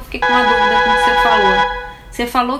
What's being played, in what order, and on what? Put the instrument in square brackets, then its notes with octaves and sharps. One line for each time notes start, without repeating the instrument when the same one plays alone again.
[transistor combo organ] B4 G#5